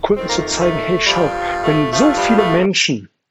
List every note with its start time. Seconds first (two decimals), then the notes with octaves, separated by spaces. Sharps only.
0.16 F2 D#3 C4
0.27 A#3
0.38 A3
0.48 A#3
0.60 A3
1.04 G2 F3 G3
1.62 A3
1.92 G2 F3 A3
2.14 G3
2.36 A3